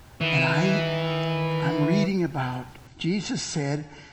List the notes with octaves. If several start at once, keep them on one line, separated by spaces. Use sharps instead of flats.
D#3 E3